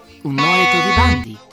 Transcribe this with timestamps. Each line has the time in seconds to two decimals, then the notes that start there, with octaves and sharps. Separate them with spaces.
0.38 B3 C#6
0.96 E2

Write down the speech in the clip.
v Nojetovi bandi,